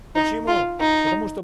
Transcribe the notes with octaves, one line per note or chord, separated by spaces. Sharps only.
D#4
F4
D#4